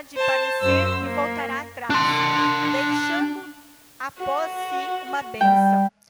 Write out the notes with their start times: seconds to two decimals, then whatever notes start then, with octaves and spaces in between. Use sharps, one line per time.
0.17 C5 A5
0.59 F#2 C5 E6
1.02 A#3
1.90 D4 C6
4.18 F#4
5.41 G3 G5